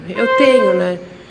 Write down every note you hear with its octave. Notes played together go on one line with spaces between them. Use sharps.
C5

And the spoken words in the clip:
eu tenho, né?